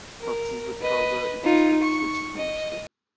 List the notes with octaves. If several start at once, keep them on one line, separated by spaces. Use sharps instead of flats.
A#4
B4 D#5
D#4 F4
C#6
D#5